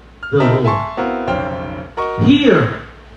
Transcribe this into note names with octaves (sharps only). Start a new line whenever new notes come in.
F6
C4 D#4 A#4 E5 A5
E5 G#5 A5 C6 C#6
B3 C4 E4 F#4 A#4 F5
F1 B1 C#3 C5 G5 F6
F#4 A#4 D#5 C#6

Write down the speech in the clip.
the Lord. Here